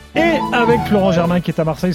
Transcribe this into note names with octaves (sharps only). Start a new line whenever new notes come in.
C#2 C#3 E3 A3 E4 F#5
A5
B5
B5
F#1 E2 C#3 A5
F#5
F#5
E5
B2 F#3 B4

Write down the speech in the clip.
Et avec Florent Germain qui est à Marseille.